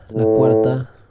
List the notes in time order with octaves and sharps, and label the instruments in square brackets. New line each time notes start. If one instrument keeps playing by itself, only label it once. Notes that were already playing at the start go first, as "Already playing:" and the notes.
[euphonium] A2